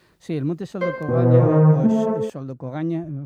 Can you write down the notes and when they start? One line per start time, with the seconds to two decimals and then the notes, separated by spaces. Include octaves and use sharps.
0.81 C5
1.08 B2
1.40 D#3
1.83 A3